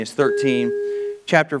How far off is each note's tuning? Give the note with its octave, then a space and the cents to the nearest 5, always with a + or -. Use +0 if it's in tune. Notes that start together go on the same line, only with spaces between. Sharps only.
G#4 -25